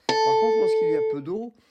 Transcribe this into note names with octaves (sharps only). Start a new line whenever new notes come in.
A4